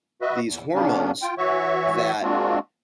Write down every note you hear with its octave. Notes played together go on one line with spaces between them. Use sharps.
F#4 B4 D#5 E5
E2
C#3 A#3 B3 C#4 D4
F4 G5
E3 F#4 C#5 E5 C#6
G#3 A#3 C4 D4 F4 F#4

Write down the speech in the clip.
these hormones that